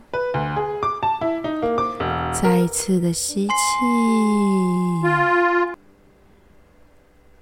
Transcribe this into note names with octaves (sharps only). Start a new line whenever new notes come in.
B4
D2
G#4
D6
A5
E4
D#4
A#3
D6
E1
A#4
G#5 C6 C7
F4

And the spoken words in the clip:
再一次的吸气，